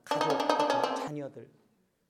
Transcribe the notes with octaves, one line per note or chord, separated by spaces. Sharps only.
D4
D#4
C#4
D4
D#4
D4
C#4
C4